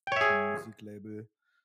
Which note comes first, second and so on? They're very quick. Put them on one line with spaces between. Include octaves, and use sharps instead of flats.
G5 C#5 E5 G#4